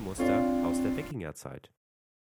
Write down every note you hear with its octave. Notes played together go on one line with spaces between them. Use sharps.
C4 D4 F4 C#5